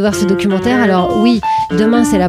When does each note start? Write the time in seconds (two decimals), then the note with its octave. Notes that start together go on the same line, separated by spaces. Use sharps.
0.13 F3
0.51 F#3
0.70 G#3
0.98 F4
1.43 A5
1.71 D3
1.94 D4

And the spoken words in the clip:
voir ce documentaire. Alors oui, demain c'est la